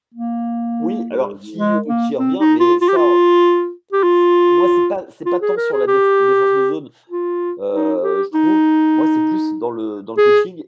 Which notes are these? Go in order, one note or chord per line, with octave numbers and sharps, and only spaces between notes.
A#3
G#3
A#3
C4
D#4
F4
F4
G4
F4
G4
F4
F4
G#4
A#4
G#4
G4
F4
D#4
G4
D#4
G#4